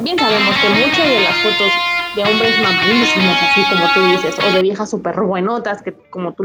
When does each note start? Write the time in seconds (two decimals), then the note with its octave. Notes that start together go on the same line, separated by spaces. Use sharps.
0.19 A4
0.30 A#3
0.37 C4
0.52 C4
0.56 C#4
0.75 D#4
0.94 F#4
1.05 F4
1.17 D#4
1.30 F4
2.26 F#4
2.44 F#4
2.64 F#4
2.83 F#4
2.92 F4
3.01 D#4
3.20 C#4
4.41 C#4